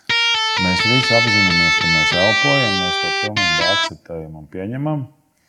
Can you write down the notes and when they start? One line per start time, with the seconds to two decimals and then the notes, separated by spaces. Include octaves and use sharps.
0.10 A#4
0.34 A4
0.57 A#4
0.80 A4
1.03 A4
1.27 A4
1.50 A4
1.81 A4
2.12 G4
3.37 F4
3.61 E4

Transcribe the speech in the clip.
mēs visi apzināmies, ka mēs elpojam, mēs to pilnībā akceptējam un pieņemam.